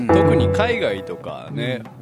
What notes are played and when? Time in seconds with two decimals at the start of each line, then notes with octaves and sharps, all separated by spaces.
0.09 F#2 E3
0.25 D3
0.39 F#2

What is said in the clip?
うん。特に海外とかね、うん。